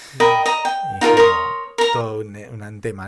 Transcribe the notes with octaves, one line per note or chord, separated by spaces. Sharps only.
A#4 D#5 G5 B5
D#5 A#5
G5
D#4 F4 A4 A#4
A#4 C#5 C6 D#6
A#4 A#5